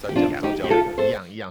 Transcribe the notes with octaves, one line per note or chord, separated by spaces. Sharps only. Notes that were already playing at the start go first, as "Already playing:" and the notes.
G4
D4 F4
D#4 G4
G4
F4 A4
A4 C5